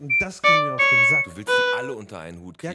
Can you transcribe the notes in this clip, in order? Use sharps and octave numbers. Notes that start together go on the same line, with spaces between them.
D7
D5 C#7
C#5 C#7
B4